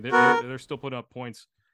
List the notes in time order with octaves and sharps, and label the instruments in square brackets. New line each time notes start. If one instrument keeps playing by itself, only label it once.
[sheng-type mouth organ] B3 F#4 A#4